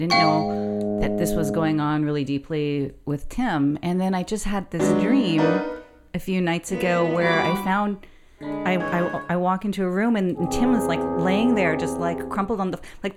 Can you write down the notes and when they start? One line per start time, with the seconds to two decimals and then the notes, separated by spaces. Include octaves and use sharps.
0.10 G#2 F5 G5 C#6
4.79 F#3 G#3 B3 D4 D5
5.38 B3 D4 D#4 A#4 B4 D5
6.68 G#1 E2 A#2 B3
7.21 G3 F#4 B5 D6
8.41 D3 G#3 D4 B5
8.80 E3 C#5
10.35 E2 C3 G4 G#4